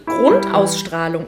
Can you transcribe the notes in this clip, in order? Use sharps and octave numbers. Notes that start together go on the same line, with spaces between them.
E4
G3
E3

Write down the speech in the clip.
Grundausstrahlung